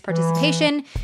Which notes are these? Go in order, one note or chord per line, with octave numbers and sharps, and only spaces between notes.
E3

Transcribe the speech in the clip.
participation